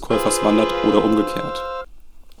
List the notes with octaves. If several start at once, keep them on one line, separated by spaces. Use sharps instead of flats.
F4 G#4 B4 C5 F5 E6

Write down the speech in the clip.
Käufers wandert oder umgekehrt.